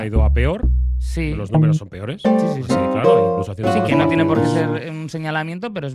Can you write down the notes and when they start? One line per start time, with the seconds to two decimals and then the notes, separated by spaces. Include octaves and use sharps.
0.16 C#2
0.63 B1
1.54 D#3
2.24 G3 A3 C5 D5 G5
2.69 G3 C4 D#4 C5 F5
3.04 F3 A#4 C5 C#5
3.63 F#3 F4 F#4
3.91 E3 C#4 D4 E4
4.35 A#2 D4